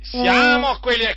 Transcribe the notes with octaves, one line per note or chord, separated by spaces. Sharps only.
B3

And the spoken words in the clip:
Siamo a quei livelli.